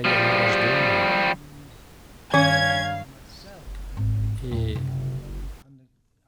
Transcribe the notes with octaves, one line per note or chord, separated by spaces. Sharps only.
F3 G3
G2 D#3 C#4 F5 G#6
F#1
G#1
D#2 A2
F#1 C3 E4
G1